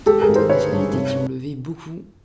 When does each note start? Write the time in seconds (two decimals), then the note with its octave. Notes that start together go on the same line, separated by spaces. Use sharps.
0.06 G#3 G4 A4
0.21 G#4 A#4
0.28 G#1
0.36 A#4 C5
0.50 G#3 B4 C#5
0.72 G2
0.93 C3